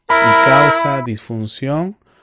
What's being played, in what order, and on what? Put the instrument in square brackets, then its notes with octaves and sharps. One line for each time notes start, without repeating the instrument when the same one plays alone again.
[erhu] E4 [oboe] A#4 [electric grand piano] B5